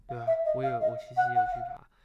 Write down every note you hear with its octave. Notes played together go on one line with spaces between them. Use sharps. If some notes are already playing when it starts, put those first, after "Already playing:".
F5
E5
D#5
F5
D#5
F#5
F#5
F5